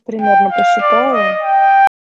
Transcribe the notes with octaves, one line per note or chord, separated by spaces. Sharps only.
G5
F5
D5
D#5
G5